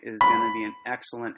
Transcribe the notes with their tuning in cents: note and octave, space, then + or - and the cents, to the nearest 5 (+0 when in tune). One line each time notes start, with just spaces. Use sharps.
B5 +5